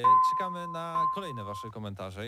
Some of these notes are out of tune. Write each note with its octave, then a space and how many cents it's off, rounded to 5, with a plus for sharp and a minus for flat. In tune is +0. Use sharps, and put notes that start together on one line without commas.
C6 -30
C6 +0